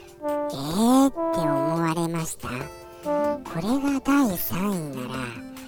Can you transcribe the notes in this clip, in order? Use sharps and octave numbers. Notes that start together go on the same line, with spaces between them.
D4
E4
D4